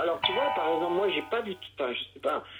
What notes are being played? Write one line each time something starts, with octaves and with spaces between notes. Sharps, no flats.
D#5 F#5 G5 A5 B5